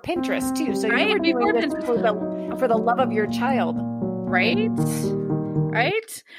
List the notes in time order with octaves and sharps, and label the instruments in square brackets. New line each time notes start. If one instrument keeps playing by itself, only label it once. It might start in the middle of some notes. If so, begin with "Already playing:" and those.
[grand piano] C4
C4
G3
G3
E4
E4
D#4
F#3
D#4
D#4
F#3
A#2
A#2
A#2
A#2
F#3
A#2
A#2
D#3
G3
D#3
D#3